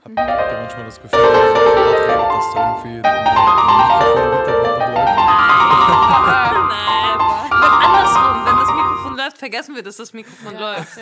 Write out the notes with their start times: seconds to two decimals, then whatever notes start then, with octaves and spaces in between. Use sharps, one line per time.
0.17 D#5 G5
0.28 D5 F5
0.38 C5 D#5
1.13 A#4 D5
1.24 A4 C5
1.34 A4 C5
1.55 A#4 D5
1.66 A4 C5
1.77 G4 A#4
1.93 C5 D#5
2.09 D5 F5
2.19 F5 A5
2.30 A5 C6
2.56 F5 A5
3.04 D#5 G5
3.26 G5 A#5
3.36 A5 C6
3.47 C6 D#6
3.58 A#5 D6
3.68 A5 C6
3.79 G5 A#5
3.90 F5 A5
4.00 A#4 D5
4.16 A4 C5
4.32 A4 C5
4.48 A#4 D5
4.64 D5 F5
4.80 D#5 G5
4.96 F5 A5
5.07 G5 A#5
5.17 A5 C6
5.28 C6 D#6
5.39 D6 F6
5.49 C6 D#6
5.60 A#5 D6
5.70 C6 D#6
5.81 A#5 D6
5.92 A5 C6
6.02 A#5 D6
6.13 C6 D#6
6.23 D6 F6
6.45 A#5 D6
6.56 C6 D#6
6.87 A5 C6
7.03 C6 D#6
7.19 A5 C6
7.51 D6 F6
7.62 C6 D#6
7.73 A#5 D6
7.84 A5 C6
7.94 G5 A#5
8.04 A#5 D6
8.15 C6 D#6
8.47 C6 D#6
8.58 C6 D#6
8.68 A#5 D6
8.79 C6 D#6